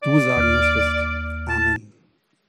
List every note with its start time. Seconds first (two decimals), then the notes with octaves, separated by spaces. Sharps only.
0.03 D5
0.36 D#2 F6
1.49 A5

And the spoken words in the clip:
du sagen möchtest. Amen.